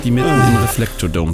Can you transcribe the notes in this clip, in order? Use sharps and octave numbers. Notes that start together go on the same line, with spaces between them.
G4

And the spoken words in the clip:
die mitten im Reflektordom